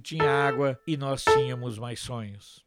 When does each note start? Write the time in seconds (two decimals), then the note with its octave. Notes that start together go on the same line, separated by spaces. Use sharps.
0.20 A4
1.27 A4